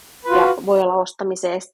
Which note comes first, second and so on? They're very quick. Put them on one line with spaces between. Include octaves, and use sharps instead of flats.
B4 F4 F#4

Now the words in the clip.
ja voi olla ostamisen.